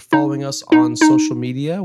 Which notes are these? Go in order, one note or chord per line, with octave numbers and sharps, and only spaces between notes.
D#4
D#4
D#4